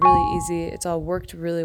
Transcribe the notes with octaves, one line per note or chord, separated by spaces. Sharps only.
G#5 C#6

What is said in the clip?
really easy. It's all worked really